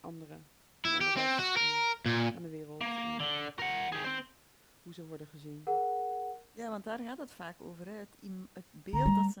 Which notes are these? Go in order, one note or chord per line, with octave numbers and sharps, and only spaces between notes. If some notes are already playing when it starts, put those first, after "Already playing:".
E4
G4
C4
F#4
A#4
A#2
A#3
D3
A#4 F#5
G4 G#4
C4 C5
G#4 A#4 F#5
D3 A#5
G3 A3